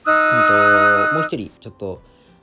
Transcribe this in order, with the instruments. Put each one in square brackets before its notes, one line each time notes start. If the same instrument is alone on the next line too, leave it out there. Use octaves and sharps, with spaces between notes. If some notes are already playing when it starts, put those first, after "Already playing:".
[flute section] D#4 D#6 E6 F#6